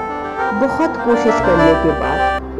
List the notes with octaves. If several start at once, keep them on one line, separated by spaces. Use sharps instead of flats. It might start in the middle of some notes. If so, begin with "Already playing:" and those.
Already playing: A4
D4
G4
C4 A#4
C4
C4
C4
A#3 C5
C5
D4 D5
A#3 E5
D4 C5
E4 D5
G4
G4
G4
C4